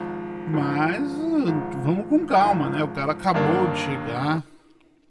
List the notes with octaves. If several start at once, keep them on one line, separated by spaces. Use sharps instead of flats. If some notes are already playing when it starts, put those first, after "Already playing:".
Already playing: G#1 G#2 F3
G#1 G#2 F3
G#1 G#2 F3
G#1 G#2 F3
G1 G2 D#3 A#3 D4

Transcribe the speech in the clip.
Mas vamos com calma, né? O cara acabou de chegar.